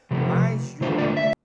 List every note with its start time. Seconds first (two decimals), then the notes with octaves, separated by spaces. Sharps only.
0.11 C3 F3 A3
0.81 D3 A3 D4 F4 C5
0.98 D5
1.17 E5